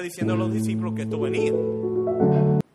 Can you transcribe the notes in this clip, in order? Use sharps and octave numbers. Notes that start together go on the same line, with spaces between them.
A2 A3 E4
A4
F#4
A4
B4
F#4
F#4
E5
D3 F#3 A3 F#5
E5